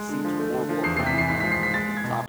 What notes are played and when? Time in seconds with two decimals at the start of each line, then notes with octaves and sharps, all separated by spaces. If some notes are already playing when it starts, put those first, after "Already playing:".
Already playing: G#3
0.09 D3
0.25 F3
0.40 A3
0.54 D3
0.69 F3
0.83 E2 C7
0.97 C3 C7
1.07 B6
1.14 E3 C7
1.29 G#2 B6
1.40 F3 B6
1.52 C7
1.60 G#3 B6
1.74 G#3 A6
1.89 G#3
1.97 G#6
2.04 B2